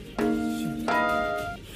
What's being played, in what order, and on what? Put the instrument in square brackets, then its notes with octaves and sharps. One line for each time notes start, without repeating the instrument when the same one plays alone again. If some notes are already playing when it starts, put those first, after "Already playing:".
[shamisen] C#3 [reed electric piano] A#3 D#4 [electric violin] F5
[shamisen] E3 B4 [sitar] D4 G#4 D#5 [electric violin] F5